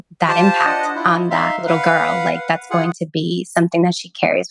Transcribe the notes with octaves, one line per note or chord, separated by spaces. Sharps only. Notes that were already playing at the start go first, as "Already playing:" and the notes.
F4 G4 C5 A5
D4 D#5 F#5
E4 F4
D#4 E5 F5 C6
B4 F5 F#5
F4 G#4 F#5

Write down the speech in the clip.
that impact on that little girl like that's going to be something that she carries